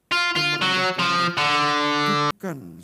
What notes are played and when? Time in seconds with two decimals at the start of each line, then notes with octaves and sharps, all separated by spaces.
0.11 F4
0.36 F4
0.61 F#3
0.99 F3
1.37 D3